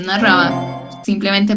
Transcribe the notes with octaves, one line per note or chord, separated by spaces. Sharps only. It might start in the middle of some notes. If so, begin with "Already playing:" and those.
D#5
C#2 C#5
C5
C3 F3 C#5 G5
F5